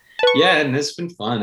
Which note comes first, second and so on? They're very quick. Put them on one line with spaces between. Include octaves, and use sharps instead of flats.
A5 B4 C#6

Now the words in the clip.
yeah, and it's been fun.